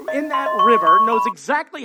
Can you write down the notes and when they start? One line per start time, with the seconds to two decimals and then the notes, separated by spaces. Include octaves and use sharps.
0.08 D#5
0.33 C6
0.46 D#5
0.59 C#6
0.87 C#6
1.12 B5